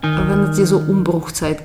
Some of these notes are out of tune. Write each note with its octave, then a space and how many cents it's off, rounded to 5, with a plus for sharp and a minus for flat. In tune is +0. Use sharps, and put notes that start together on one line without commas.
D#3 -10 G#5 -20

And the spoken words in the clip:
wenn es diese Umbruchzeit